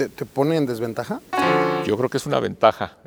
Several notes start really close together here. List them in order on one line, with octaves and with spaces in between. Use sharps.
F#4 C#4 F3 D3